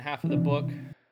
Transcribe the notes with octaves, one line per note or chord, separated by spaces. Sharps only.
E3
D4
C3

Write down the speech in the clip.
half of the book